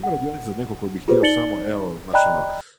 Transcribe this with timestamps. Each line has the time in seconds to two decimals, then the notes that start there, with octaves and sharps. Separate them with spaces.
0.03 F#5
1.08 F4 G4 G#4 B4 C5
1.22 D#4 D5 A6 C#7 F#7 G7
2.13 D5 D#5 G5 A#5 B5 F#6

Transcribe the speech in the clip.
ima radionica za neko koji bi htio samo, evo, znaš ono,